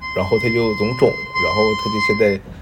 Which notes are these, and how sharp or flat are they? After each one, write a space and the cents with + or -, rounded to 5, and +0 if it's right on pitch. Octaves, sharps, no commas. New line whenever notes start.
C6 -15
C6 -10